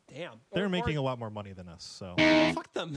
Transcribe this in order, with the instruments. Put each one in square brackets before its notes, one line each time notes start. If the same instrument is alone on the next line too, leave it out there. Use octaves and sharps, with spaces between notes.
[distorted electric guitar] E2 [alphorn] D#4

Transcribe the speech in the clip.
Damn. they're Or- making or- a lot more money than us. So well, fuck them.